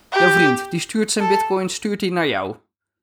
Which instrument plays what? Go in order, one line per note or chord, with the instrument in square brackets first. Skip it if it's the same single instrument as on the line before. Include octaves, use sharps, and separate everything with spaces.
[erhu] G4
A4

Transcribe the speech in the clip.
Jouw vriend die stuurt zijn Bitcoin, stuurt hij naar jou.